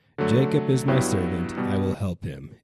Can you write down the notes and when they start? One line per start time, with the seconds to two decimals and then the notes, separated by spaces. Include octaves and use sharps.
0.18 D3 F#3 A3
0.88 G2 F#3 B3 E4 G4
1.57 B2 G3 B3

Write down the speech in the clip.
Jacob is my servant, I will help him.